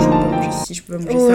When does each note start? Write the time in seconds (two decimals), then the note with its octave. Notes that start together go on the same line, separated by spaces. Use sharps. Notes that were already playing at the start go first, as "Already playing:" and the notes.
Already playing: D3 F3 A#3 D#4 A#5
0.12 A5
0.32 G5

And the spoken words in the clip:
je peux pas manger ci, je peux pas manger ça.